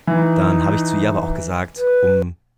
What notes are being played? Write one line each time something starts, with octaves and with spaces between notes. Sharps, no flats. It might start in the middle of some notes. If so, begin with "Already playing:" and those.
E3 D#4
B4